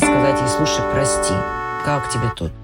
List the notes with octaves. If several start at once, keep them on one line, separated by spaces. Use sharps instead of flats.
G3 D4 F#4 A4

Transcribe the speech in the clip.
сказать ей, слушай, прости, как тебе тут?